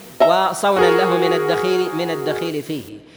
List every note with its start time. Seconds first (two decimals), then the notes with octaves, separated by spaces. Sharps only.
0.20 D#5 E5 A#5
0.76 F#4 G#4 A#4